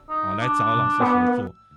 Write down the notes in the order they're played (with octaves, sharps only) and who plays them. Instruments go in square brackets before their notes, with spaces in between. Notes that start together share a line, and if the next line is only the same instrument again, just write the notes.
[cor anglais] D#4
D4
[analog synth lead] B3